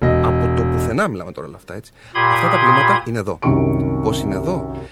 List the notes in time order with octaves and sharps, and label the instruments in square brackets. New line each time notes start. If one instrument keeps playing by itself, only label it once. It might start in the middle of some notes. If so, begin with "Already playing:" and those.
[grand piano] E1 D#5
[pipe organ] A#2 G4 B5 C6 D#6 G#6
[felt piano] C2 F#2 C3 D#3 C#6 D7